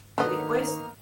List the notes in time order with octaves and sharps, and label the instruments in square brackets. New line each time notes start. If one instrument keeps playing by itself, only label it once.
[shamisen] D3 D#5 [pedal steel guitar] D#3 [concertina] A#3 D#4 F6 [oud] B3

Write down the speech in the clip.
que después